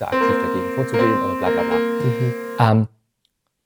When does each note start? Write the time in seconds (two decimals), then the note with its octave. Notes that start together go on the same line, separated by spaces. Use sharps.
0.12 C4
0.21 A#3
0.30 C4
0.94 A#3
0.99 C4
1.46 A#3
1.59 A#3
1.71 A#3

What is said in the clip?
da aktiv dagegen vorzugehen oder bla bla bla. Mhm. Ähm,